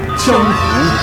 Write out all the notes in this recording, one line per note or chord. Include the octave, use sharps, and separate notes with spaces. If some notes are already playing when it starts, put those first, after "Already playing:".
D#6
C6
C#6
D#6
E6
F#6
G#6